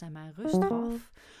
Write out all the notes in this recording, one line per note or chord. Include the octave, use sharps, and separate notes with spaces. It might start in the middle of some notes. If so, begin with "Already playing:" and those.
D#4
F#3
G4
A#3